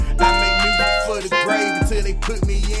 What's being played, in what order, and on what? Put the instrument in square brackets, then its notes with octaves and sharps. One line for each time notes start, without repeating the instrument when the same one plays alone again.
[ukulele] F4 D5 A#5 [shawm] F5
[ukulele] C5 D#5 G#5
[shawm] F4 [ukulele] G#4 C5
[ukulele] C#4 D#4 [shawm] G5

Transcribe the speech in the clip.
I make music for the grave until they put me